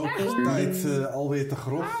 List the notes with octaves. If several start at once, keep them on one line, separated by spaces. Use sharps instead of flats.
G3
A#3
B2
C#3
F#3